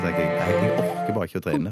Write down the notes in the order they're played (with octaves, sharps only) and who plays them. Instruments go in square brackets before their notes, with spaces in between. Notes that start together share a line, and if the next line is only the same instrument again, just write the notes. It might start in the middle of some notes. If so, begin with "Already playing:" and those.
Already playing: [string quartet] D3 F3
[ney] D5
C5
D5
D#5
G5
F5